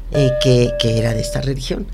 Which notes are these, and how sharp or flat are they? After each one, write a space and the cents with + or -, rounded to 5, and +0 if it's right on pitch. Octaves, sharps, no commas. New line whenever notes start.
D5 +45
D5 +5